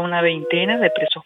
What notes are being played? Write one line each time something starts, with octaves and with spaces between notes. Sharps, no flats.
F4
B4
D#5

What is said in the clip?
una veintena de presos